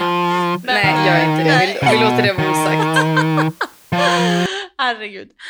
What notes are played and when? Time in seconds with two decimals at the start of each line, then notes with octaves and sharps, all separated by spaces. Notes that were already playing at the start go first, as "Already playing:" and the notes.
Already playing: F3
0.84 D#3
1.83 C#3
1.87 B2
2.38 D#3
3.92 F3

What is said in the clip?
säga. Men, Nej, gör eh, inte det. Vi, vi låter det vara osagt. Herregud.